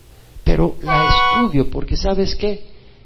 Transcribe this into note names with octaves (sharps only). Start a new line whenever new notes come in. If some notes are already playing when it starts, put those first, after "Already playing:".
B4 F#5 C#6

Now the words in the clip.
Pero la estudio porque sabes qué?